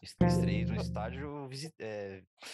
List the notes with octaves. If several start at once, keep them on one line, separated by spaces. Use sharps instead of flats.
D#2 B2 F3